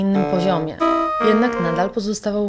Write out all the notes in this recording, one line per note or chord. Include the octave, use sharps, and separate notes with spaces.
D3
E4 D#5
A#3
C5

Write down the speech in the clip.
innym poziomie. Jednak nadal pozostawał